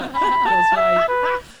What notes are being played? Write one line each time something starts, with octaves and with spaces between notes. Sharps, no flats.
B5
A5
E5
B4